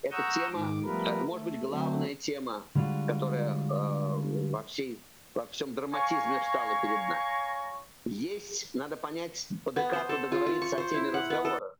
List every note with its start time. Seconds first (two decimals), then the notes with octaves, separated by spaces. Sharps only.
0.11 F#5 A#5 C#6 D#6 E6 G6
0.52 G#2 D#3 D6
0.84 F3 G3 A3 B3 A#4 B4
1.28 A3
1.69 D3 F#3 A3 C4
2.75 D3 G3 G#3 D4 F4 F#4
5.93 C#5 F5 G#5 A#5 C#6
9.76 B3
9.93 C5
10.09 A4
10.32 F4
10.46 F4
10.62 C#6
10.78 C5
10.94 E4
11.14 F#5
11.30 B3
11.45 A4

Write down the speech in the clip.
эта тема, это может быть главная тема, которая э, во, всей, во всем драматизме встала перед нами. Есть, надо понять, по Декарту договориться о теме разговора,